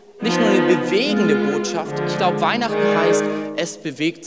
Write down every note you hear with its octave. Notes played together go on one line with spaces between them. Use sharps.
F3 B3 D#4
G#3 B3 F4
D3 F3 G#3
D#3 G#3 D#4 G#4 D5